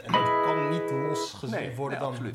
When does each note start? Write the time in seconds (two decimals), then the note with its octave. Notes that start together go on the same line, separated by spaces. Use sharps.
0.14 E4 G#4 B4 D#5 B5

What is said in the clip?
En dat kan niet los gezien Nee, worden nee, dan absoluut.